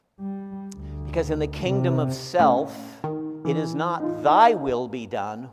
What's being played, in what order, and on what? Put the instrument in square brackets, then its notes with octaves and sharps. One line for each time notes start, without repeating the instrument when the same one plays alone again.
[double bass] G3
D2
C3
[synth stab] A2 C#4
D#3
[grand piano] E3
D#4 F4
D#4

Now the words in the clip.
Because in the kingdom of self, it is not thy will be done.